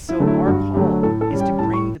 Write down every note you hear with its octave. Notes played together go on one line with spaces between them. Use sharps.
E4
D3 F#3 A3
E4
G2 F#4
D3 F#3 A3 G4
A2 A4
A4
G3 C#4
G5
A2 A5
C#6